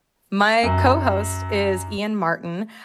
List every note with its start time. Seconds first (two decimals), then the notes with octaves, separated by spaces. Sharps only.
0.63 F#2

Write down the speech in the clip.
My co host is Ian Martin,